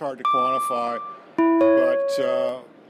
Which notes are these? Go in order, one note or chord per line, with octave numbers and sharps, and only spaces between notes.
D6
E4
C#5